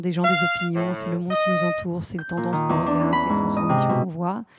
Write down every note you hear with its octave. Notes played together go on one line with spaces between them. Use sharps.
F5
A2
D#5
G6
A#2
D#3
E2
D4
C#4
B5
G#2
D#5
C3
B2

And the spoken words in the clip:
des gens, des opinions, c'est le monde qui nous entoure, c'est les tendances qu'on regarde, c'est les transformations qu'on voit.